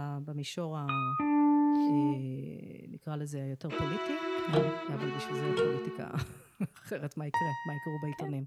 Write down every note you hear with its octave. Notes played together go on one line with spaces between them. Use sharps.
D#6
D4
E4 F#4
D#3 E3
A3 F#4
A#4 A#5
A#5